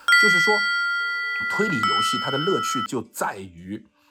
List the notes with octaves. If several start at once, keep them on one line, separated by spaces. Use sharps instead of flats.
F6 B6
E6